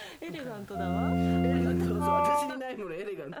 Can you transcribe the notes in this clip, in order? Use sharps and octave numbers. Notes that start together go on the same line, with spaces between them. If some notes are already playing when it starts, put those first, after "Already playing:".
F2 F5
D4